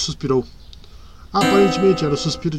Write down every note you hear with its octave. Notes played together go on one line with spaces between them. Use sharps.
B3 C4 D#4